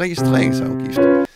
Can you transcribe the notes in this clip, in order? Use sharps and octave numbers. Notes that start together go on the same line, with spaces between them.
C3
C#4 F4 B4